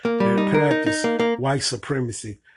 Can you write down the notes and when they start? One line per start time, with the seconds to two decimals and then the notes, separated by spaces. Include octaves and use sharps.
0.05 A#3
0.20 G3
0.38 D#4
0.54 A#4
0.71 D#4
0.86 D#4
1.04 A#3
1.20 A#3